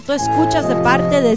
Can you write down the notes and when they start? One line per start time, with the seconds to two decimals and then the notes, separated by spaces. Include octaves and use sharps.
0.19 A1 A2 G#5
0.61 C3 F3 D#5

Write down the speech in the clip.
tú escuchas de parte de